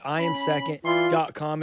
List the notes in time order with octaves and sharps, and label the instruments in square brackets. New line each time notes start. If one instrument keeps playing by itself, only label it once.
[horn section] C#4 B5
[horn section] E3 D5 C6 [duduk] F4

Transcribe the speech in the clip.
I am second.com.